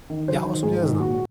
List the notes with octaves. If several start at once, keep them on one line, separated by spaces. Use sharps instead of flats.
D#3
F#3 C5
D#3
G#2 G#4
D#3
A#2 F#4